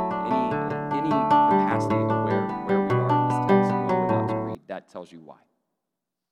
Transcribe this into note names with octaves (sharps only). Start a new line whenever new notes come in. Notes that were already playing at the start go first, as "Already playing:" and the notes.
Already playing: F#3 A3 E4
D4
A3
D3
D3
D4
A3
D4
G3
A2
A2
D4
G3
B3
G3
B2
D4
B3
G3
B3
F#3
A2
A2